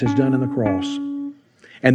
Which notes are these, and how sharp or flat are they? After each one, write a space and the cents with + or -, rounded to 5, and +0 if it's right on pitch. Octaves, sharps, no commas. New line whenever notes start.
C#4 +40
C#4 +35